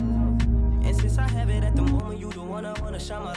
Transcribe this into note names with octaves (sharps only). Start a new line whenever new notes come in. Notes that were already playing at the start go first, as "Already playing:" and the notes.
Already playing: A#1 A2 A#3
A#1
A2
A#1
A2 C#4